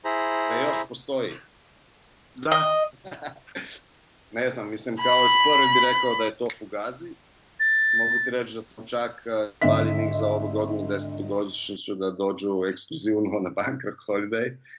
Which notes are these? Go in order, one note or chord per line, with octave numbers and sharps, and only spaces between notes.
E4 G#4 C5 A#5 B5
D#5
B5
A6
G#1 D3 D#5 E5 B6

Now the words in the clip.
Da još postoji. Da. ne znam, mislim kao iz prvi bi rekao da je to Fugazi. Mogu ti reći da smo čak pali njih za ovu godinu desetogodišnjicu da dođu ekskluzivno na Bangkok Holiday